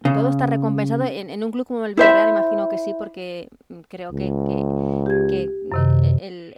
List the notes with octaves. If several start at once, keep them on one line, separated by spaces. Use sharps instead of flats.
C#3
E4 C5 E5
C#2
G4 G#6
F#2 C3 D#3